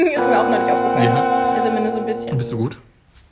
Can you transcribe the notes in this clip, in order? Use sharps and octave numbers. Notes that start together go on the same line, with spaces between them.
A#2 C4 B4 F#5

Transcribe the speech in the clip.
ist mir auch noch nicht aufgefallen. Ja. Also immer nur so ein bisschen. Bist du gut?